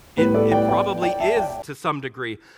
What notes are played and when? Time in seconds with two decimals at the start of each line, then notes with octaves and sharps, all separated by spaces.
0.17 A2 G3 B3 B4
0.34 A4 D5
0.51 D5 G5
0.68 D5 G5
1.02 D5 G5
1.20 E5 A5
1.36 D5 G5